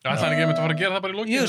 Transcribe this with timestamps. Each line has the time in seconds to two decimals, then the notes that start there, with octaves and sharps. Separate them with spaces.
0.21 B3 D5 E5